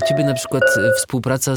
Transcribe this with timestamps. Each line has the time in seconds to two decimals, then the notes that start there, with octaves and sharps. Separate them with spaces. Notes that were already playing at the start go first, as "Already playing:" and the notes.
0.02 E5
0.61 C5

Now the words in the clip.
ciebie na przykład y, współpraca